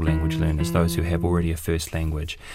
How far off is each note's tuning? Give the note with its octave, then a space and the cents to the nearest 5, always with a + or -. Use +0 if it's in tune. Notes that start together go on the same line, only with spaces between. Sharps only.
E3 -45
E3 +45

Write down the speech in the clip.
language learners, those who have already a first language.